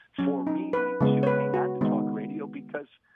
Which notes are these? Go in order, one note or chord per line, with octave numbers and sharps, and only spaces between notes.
F#3 C#4
D#4
B4
C#3 G#3 B3
C#5
B4
F#4
D#3 G#3 B3 D#4